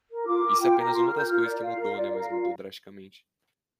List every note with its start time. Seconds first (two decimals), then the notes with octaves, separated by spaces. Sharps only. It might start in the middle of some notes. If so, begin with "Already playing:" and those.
0.10 A#4
0.27 F4 D6
0.44 A#4
0.61 F4 G5
0.78 A#4 A#5
0.95 F4 C6
1.07 A#4 F6
1.18 G6
1.29 F4 F6
1.46 A#4 D5
1.62 F4 F5
1.80 A#4
1.97 F4 D5
2.08 D5
2.14 A#4
2.19 F5
2.30 F4